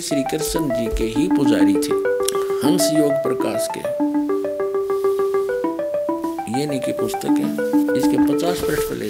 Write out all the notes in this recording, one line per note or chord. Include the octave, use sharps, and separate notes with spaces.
E5
G5
A4
E4
E5
A4
A4
D4
D4
D4
D4
A4
G4
B4
G4
G4
G4
D4
E5
E5
E5
G4
E4
E5
A5
D5
D4
D4
G4
D5
G4
G4
G4
G4
G4
G4
B4
E4
D5
D5
E4
E4
G5
G5
D5
D5
G4
G5
D4
A3
B4
D4
B4
D4
D4
A4
A4
A4
A4